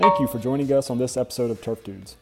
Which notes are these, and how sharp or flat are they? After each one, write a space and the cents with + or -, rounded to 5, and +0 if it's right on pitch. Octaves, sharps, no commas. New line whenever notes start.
D5 -40 A#5 +0 C#6 +0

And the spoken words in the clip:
Thank you for joining us on this episode of Turf Dudes.